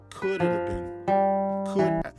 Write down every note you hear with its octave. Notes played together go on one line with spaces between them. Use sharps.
B4
F3
G3
E3